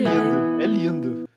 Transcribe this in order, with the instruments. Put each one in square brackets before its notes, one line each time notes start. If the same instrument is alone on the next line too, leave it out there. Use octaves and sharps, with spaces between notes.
[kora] E3 B3